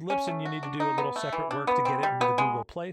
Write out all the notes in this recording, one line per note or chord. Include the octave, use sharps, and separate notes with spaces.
C#4
A3
F#4
D4
D#4
B3
A3
E3
D4
B3
C4
G3
B3
G#3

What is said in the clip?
Libsyn, you need to do a little separate work to get it into the Google Play